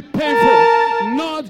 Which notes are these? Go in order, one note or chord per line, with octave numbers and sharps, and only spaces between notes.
A#4 A5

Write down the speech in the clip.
painful, not